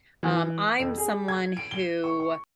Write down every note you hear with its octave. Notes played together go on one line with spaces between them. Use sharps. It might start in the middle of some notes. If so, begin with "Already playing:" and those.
E3
F2
G#4
G#6
D7
G7
C#6
C#6